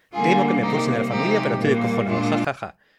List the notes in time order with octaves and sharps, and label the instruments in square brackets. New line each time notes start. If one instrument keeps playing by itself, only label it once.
[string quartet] D3 G3 A#3 F4 G#4
C3 G3 A#3 D#4 G4
C3 F3 G#3 D#4 G4
A#2 G3 A#3
A#2 G#3 D4 F4